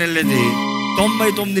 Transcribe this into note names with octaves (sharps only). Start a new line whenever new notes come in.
G#3 C#4 B5 C6 D6